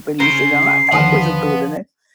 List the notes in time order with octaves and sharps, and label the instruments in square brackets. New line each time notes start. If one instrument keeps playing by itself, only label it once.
[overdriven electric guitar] C#3 [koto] C5 [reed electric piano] A#5 [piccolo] C7
[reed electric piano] D#2 D3 [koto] F3 [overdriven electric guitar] B4 F#5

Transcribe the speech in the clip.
para ele não chegar lá, aquela coisa toda, né?